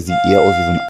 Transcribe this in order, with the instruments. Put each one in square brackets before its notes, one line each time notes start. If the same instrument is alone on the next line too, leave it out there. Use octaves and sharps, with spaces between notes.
[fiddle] F5